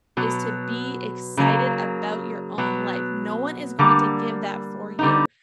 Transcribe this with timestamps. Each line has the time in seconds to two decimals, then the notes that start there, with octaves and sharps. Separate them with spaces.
0.17 B2 F#3 B3
1.37 C#3 F#3 A#3
2.58 B2 F#3 B3
3.79 D3 G3 A#3
4.99 D3 G3 B3 D#4